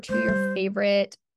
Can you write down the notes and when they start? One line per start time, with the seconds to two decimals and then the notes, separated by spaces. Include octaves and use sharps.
0.09 G#3 C5
0.28 G3